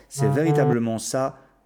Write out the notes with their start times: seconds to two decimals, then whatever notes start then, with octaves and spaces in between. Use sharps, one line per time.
0.18 C#3
0.43 D3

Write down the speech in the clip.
C'est véritablement ça